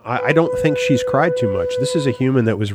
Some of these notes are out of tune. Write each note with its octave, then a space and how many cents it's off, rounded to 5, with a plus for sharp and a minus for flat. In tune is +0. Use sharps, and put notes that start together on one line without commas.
B4 +20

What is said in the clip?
I, I, don't think she's cried too much. This is a human that was